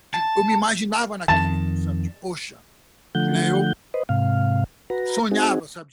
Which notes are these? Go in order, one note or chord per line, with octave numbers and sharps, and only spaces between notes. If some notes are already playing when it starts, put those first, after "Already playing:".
A5
F2 D#3 A5
D3 F3 A3 F#5 G6
B4 C5 D#5
G#2 C3 F5
F#4 B4 A#5
C4 D#4 F#4 G#4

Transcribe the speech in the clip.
eu me imaginava naquilo, sabe? De, poxa, né? eu sonhava, sabe?